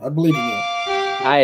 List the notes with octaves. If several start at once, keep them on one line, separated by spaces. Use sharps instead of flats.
F5 D6
G4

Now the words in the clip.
I believe in you. I.